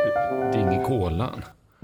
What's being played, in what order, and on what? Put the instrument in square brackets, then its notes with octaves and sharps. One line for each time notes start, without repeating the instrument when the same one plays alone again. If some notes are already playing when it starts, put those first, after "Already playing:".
Already playing: [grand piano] D5
F5
[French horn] C3
[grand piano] F#5
F#5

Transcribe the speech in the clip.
ding i kolan?